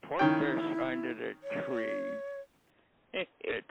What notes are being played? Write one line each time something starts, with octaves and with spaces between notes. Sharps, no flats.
D#3 C#4 E4 G5
C#5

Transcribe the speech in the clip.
"Put this under the tree. It's